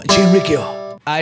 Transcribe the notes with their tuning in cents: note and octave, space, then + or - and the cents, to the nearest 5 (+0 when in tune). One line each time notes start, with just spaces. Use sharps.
G3 +0 E4 +0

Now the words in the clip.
Shinrikyo ha